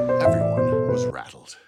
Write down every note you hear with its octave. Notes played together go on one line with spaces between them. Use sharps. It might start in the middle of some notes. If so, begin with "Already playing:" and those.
Already playing: B2 D5
C5
A2 E3 E5
D5
B2 C5
A4
B2 B4